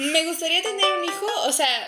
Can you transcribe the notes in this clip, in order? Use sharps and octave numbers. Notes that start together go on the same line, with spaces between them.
B3
D5
G4
G#5